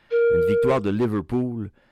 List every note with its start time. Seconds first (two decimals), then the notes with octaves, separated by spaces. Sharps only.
0.10 A#4